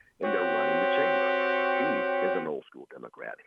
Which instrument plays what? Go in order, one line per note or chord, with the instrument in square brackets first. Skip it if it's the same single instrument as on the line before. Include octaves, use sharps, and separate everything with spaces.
[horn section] C4 F#4 G4 [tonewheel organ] C#5